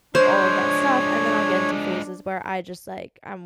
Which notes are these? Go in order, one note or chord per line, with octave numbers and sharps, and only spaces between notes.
F3 G#3 D4 C5 C#5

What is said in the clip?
all of that stuff and then I'll get into phases where I just like I'm